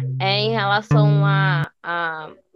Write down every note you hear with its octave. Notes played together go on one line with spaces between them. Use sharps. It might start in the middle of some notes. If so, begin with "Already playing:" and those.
Already playing: C3
D3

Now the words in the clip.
É em relação a, a